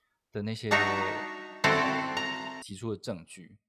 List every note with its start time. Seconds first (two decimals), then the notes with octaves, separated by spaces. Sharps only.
0.71 D4 D#4 F#4 E5 A#5
1.64 C4 E4 F#4 A4 C5 D5
2.17 A#5